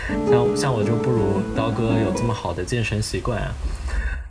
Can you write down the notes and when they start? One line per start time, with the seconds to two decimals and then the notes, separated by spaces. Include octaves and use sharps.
0.09 D3 A3 D4
0.27 E2 G#4
0.45 D3 A3 D4
0.63 E2
0.82 D3 A3 D4
0.99 A2 A4
1.17 F#3 C#4 E4
1.35 A2 B4
1.53 F#3 C#4 E4
1.72 A2
1.89 F#3 C#4 E4
2.07 A2 C#5
2.15 B4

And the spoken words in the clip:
像像我就不如刀哥有这么好的健身习惯啊。